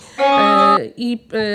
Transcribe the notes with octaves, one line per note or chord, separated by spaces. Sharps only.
C#4 F6
D#6
E6
D#6